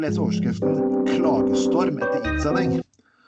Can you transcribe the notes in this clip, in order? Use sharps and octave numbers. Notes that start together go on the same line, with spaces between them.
G#2 F3 G#3
G3 B3 C4 D4 G4
B4 C#5 D5 G5
D2 D#4 G5 D#6 A#6
E3 B3 C4 F#4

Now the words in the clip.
leser overskriften 'Klagestorm etter id-sending',